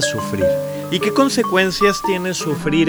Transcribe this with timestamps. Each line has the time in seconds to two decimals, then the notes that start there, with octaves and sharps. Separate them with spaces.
0.02 D5
0.18 C6
0.41 C#5
0.83 A#4
1.01 G#4
1.44 C#6
1.81 D6
2.04 E4
2.41 A4